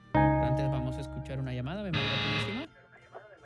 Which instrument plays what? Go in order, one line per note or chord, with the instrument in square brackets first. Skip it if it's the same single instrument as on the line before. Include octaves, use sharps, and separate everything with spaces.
[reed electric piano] C#2 G#5 [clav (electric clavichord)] D#4
[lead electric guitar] A2 G#4